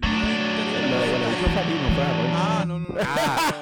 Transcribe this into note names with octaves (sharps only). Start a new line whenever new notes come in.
F#3 A3 D4
E3
E2 E3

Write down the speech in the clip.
No nos interesa. Lo de huele bicho fue a ti, no fue a Roy. Ah, no, no, no.